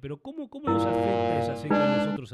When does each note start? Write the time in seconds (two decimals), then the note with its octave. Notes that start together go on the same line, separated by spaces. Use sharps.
0.67 G2 A#2 E4 A#4
1.70 G#3 D4 D#4 B4 G#5